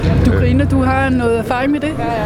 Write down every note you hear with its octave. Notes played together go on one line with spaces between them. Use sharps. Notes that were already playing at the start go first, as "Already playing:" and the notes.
C2 F#2 C3 D#3